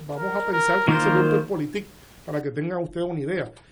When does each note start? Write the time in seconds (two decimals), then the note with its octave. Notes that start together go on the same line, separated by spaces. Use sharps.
0.16 A#4
0.53 A#4
0.88 D#3 A#3 F4 A#4 C5